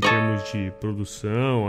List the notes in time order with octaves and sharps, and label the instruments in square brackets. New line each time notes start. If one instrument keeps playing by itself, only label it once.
[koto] A4 C#5 D#5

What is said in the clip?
termos de produção,